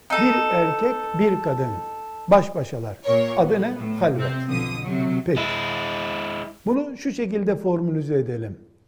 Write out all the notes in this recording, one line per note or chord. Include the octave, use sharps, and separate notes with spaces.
D#4 A4
A#2 A#4 C#5
B3
A2
C3 C4
B1 F2 D3 F3 D#6
C3 F#3
G#3 E4